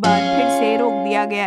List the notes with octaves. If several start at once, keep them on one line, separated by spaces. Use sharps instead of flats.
C#4 F4 G#4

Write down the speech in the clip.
बार फिर से रोक दिया गया